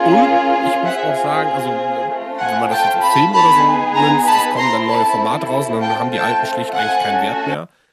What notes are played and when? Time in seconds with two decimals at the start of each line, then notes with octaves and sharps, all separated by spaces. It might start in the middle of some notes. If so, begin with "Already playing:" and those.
Already playing: A#3 C#4 F4 G#4
0.85 C4 F4 G#4 E5 F#5
2.09 A3 C4 F4 A4
2.40 F#5 G#5
2.72 G5 A5
3.03 A5 B5
3.33 B3 D#4 G#4 A5 B5
3.96 G#5 A#5
4.27 A5 B5
4.57 C4 E4 A4 A#5 C6
4.88 A5 B5
5.82 A3 C4 F4 A4 G5 A5
6.13 G5 A5
6.76 F#5 G#5
7.06 A3 C#4 F#4 A4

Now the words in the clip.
Und ich muss auch sagen, also wenn man das jetzt auf Film oder so münzt, es kommen dann neue Formate raus und dann haben die alten schlicht eigentlich keinen Wert mehr.